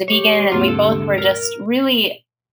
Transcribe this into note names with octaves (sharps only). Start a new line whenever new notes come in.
G4 C#5
D#2 G#2 C3 F4
D3 A4
A#4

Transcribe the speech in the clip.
of Eagan. and we both were just really